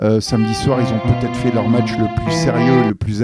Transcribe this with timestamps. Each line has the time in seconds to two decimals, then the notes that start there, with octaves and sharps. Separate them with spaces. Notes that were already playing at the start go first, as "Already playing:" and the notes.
0.28 G4
0.74 C3 F4
1.04 B2
1.34 B2
1.65 A2
2.26 E3
2.56 E3 G4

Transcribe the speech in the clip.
Euh, samedi soir, ils ont peut-être fait leur match le plus sérieux et le plus